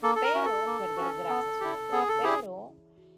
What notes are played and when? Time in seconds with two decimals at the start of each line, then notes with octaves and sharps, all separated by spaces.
0.03 A#3 A4
0.15 A4
0.23 A#4
0.35 C#4 F#4
0.45 A4
0.66 A#3
0.97 C#4 F#4
1.29 B3
1.60 E4 G4
1.92 B3 G#4
2.08 A4
2.23 E4 G4 G#4